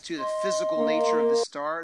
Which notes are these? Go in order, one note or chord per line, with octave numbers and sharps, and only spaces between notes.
D#5 C6
A#3